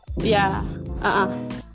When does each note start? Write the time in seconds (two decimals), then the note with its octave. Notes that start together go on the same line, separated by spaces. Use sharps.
0.16 F2 C#3 E3 G3
1.19 B2 G#3 B3 D#4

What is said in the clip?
Iya. ah, ah.